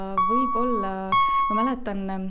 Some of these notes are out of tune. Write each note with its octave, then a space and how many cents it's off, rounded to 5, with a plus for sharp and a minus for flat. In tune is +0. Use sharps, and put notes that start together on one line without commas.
C#6 +20
C#6 -15